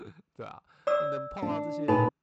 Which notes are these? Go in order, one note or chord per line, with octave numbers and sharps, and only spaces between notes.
D5 E6
D4
A#2 D#4 B4